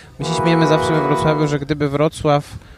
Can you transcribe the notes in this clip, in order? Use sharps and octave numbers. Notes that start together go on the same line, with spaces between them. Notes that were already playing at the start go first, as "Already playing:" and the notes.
E3 A#3 F#4 G#4 B4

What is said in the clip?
my się śmiejemy zawsze we Wrocławiu, że gdyby Wrocław